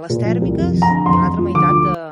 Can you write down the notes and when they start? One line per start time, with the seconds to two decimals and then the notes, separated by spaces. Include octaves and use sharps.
0.10 A#2
0.25 F3
0.41 C2
0.57 F2
0.74 F2
0.82 A#5
0.90 D3
1.06 F2 C6
1.22 F2
1.39 F3
1.55 D2 D6
1.71 F3